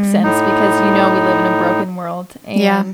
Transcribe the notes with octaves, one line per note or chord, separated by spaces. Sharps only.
A2 D#4